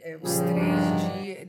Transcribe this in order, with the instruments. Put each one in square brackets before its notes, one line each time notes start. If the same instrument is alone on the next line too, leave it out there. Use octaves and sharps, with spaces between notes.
[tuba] A#2 [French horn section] C#3 F3 [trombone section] G3 G#4
[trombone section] E2 D#3 D4 [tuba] G2